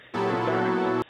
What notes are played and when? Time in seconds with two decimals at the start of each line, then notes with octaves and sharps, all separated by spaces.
0.14 A#2 F#3 B3 E4 G4 A4
0.31 F4
0.49 F#4